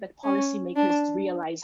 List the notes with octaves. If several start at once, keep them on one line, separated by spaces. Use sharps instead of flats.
C#4
D4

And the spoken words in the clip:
that policymakers realize